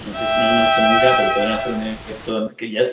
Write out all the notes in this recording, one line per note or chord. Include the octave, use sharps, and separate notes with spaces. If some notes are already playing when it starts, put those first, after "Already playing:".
E5 G5